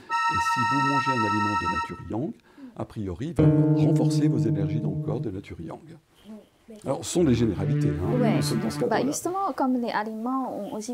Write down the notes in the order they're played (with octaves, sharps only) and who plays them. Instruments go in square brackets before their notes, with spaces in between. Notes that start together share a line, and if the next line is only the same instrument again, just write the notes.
[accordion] A#5 E6
[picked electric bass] D3 D#3
[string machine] D#2
D3
D3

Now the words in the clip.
Et si vous mangez un aliment de nature yang, a priori, il va renforcer vos énergies dans le corps de nature yang. Alors, ce sont des généralités, hein, dans ce bah, justement, comme les aliments ont aussi